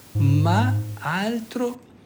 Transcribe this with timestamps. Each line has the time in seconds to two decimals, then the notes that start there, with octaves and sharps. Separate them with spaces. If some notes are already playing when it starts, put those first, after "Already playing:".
0.15 G#2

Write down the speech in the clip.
ma altro